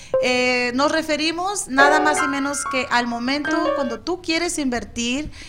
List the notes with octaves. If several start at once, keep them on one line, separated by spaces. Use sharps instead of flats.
C5
F#4 G#4 C#5 D5 F5
C6 E6 F6 G6 C7
C#6
D#4 G6
C#5 D5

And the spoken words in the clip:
Eh, nos referimos nada más y menos que al momento cuando tú quieres invertir,